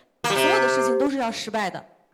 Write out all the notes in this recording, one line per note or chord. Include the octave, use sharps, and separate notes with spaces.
A#3
G3
C3